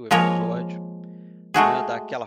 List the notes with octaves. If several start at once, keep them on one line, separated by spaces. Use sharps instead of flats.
F3 G#3 A#3 A#4 C#5
G#3 A3 F#4 G#4